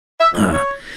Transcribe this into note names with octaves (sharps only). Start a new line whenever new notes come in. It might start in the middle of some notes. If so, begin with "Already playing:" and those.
E5
F2
C#5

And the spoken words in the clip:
啊。